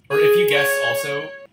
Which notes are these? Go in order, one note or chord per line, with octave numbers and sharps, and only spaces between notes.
G#4
C#5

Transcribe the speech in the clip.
Or if you guess also,